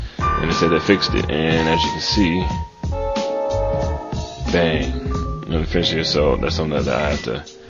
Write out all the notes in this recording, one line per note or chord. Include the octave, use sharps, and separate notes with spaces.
D1 D6
A#5
C#4 A4
D#4 A4
B3
G4
C4
G#4
D6
D#3
C2 A#2 G#3 B6
C2 C#3 F3
G#3 C4
F#1
E1 F#2 E3 B6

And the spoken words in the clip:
and they said they fixed it. And as you can see, bang, I'm finish it. So that's something that I have to